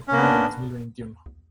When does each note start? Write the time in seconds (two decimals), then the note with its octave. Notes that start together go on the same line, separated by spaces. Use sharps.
0.08 C#4
0.12 A#3
0.17 B3
0.22 D4